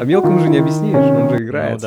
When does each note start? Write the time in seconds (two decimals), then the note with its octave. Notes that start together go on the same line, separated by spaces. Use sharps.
0.13 F#4
0.23 D#3 F4
0.47 E4
0.58 D#3
0.94 C3 C#4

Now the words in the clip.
А мелкому же не объяснишь, он же Ну играется.